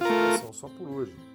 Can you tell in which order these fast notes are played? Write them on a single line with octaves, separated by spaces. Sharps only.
F4 A#4 A3